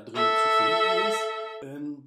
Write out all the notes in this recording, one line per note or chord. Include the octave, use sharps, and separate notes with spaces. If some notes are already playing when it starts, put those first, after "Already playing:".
A4 E5